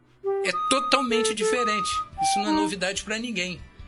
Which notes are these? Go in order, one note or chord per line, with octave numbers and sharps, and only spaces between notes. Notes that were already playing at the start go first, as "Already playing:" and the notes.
G4
D#6
A4
A4
D#6
G5
D#4